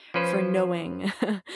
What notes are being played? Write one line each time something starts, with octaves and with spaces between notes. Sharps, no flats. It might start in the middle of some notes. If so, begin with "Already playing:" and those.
F3 C#4 B4 C5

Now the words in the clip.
for knowing.